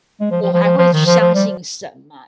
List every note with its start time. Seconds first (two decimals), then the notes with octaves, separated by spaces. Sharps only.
0.20 G#3
0.31 F3
0.43 F3
0.53 F3
0.64 F3
0.78 F3
0.93 D#3
1.06 F3
1.20 F3
1.35 G3